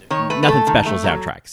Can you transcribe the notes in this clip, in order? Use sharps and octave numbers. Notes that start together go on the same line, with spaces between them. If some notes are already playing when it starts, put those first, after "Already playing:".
D#3 C#5
A3 B4
B4
A3 A4
D#3
A3
F#3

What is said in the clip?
nothing special soundtracks.